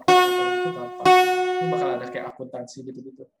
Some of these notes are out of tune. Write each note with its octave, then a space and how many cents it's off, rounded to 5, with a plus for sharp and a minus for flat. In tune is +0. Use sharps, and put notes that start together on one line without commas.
F#4 -35
F#4 -20